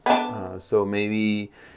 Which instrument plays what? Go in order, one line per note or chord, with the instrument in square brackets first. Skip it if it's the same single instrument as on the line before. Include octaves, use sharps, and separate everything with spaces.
[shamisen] B3 D4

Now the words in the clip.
Uh, so maybe